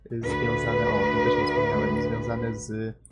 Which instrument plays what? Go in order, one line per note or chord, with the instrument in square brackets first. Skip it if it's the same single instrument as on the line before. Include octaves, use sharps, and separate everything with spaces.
[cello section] D2 B4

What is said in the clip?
związane, o, o tym też nie wspomniałem, związane z